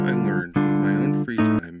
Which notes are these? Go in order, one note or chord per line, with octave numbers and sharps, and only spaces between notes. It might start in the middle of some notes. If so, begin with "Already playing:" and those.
Already playing: D3 G3 D4 F4
D3 G3 D4 F4
A2 A3 D#4